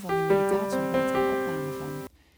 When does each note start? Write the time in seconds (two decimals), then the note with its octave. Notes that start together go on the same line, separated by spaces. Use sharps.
0.09 G4
0.30 G3
0.51 G3
0.72 C4
0.94 C4
1.15 G4